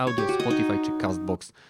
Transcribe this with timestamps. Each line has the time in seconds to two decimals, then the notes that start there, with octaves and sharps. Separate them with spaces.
0.07 C#5
0.18 G4
0.29 F#4
0.40 D#5
0.50 D#4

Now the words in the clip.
Audio, Spotify czy Castbox.